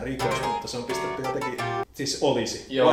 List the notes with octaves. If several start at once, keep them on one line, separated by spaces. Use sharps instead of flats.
C3 D#3 F#3 A4 B4
A#4 C5
G#4 A#4
D3 F#3 A3
G4 A4
A4 B4
A#2 G3 F4 G4